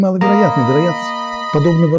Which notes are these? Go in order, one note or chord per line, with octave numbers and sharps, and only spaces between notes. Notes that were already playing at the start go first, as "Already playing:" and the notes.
A#3 D#5 A#5 B5